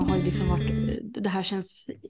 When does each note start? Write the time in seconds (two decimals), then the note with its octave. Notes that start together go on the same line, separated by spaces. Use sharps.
0.01 C#4
0.08 C#2 D4
0.34 G#3
0.47 C#2
0.60 A3